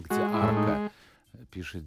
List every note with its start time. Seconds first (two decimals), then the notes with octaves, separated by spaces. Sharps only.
0.10 G#3 F#4
0.34 E4
0.42 A2
0.57 D#4